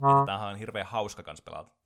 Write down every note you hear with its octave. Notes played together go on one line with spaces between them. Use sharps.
C#3